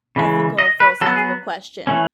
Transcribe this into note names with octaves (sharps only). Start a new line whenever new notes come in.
C#3 E3 G#3
D#5
B4
F#3 B3 A4
G#4
E3 A3 C#4